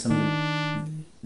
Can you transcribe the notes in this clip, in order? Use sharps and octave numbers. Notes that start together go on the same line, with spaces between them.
D#3 D4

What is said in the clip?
some of the